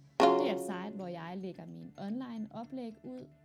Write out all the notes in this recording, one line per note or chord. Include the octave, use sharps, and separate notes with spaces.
C#3 F#3 F4